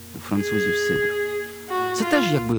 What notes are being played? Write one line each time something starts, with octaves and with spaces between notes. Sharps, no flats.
G#4
F#4
F4